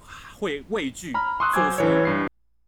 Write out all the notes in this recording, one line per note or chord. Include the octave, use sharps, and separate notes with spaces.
A#5 B5 F6
C6 C#6 D#6 E6 F#6
F#3 C5 G#5 D6 E6 G#6
A1 E3 C#5
G2 C7